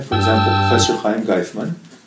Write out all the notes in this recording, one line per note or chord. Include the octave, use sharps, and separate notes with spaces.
G2 G5 A5 E6